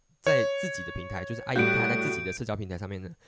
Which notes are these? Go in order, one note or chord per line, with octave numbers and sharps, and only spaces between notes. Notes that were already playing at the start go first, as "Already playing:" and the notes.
C#5
A2 G3 F#4 G6 D7